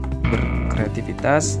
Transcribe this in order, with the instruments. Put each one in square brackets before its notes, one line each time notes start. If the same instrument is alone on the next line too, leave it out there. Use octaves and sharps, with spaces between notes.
[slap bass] E1 A#1 B2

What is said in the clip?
berkreativitas,